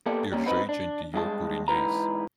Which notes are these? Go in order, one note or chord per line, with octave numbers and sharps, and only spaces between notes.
A#3 B3 G4 A4 D5
G3 A#3 C#4
B3 C4 D#4 B4
D4
G2 G#3 A5
G#2 E3 B4 A#5